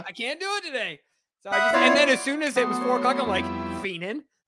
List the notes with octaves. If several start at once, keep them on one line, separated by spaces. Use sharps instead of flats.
E5 F#5 B5 D#6 F#6
B3 E4 F4 C#5 D5 F5
D6
F#3 A3 B3 C6
C#5
F2 G3 E4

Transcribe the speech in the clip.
it. I can't do it today. So I just, and then as soon as it was four o'clock, I'm like, fiending.